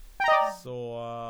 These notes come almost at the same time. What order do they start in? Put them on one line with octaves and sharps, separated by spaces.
G5 A#5 D#5 D5